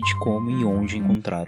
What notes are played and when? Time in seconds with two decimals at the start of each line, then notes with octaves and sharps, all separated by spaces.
0.02 G2 C6
0.26 G#3
0.50 F3
0.74 F2
0.99 G3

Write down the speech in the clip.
de como e onde encontrar